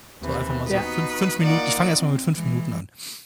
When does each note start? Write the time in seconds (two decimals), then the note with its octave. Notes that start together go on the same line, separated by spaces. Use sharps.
0.21 D#2 C3 E3
0.65 B3 D#4 F#4 B4
1.39 A#3 D#4 F4 D5 F#5
1.94 C4
2.33 E3 G#3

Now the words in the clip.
So einfach mal so ja. fünf, fünf Minuten. Ich fange erstmal mit fünf Minuten an.